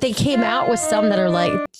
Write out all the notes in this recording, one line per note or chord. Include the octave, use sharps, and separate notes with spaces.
F4
D#4
D4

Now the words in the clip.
they came out with some that are like